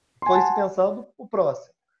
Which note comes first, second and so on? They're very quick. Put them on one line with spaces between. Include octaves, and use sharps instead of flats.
C6 G#5 F#5 A5